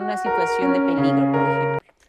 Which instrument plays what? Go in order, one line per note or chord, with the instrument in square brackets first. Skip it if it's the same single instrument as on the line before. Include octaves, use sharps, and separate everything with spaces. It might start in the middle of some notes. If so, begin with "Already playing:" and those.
Already playing: [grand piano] F#4
A#4
C#4
C#3
A#4